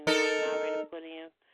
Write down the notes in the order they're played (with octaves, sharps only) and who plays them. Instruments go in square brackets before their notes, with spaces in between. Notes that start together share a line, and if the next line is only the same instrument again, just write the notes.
[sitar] D#4 A4 A#4